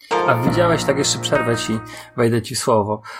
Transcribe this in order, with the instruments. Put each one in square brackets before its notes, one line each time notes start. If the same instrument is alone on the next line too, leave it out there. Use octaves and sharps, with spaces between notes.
[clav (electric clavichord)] G#2 F3 [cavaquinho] A4 A#4
[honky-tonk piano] A#1
[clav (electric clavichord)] D#4